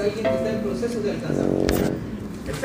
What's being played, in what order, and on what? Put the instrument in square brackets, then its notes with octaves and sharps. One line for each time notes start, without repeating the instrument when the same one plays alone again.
[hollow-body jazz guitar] A#3 C5 E5
[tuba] F#1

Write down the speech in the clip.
alguien que está en proceso de alcanzar. Es